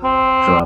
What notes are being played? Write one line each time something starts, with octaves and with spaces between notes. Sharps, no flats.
C4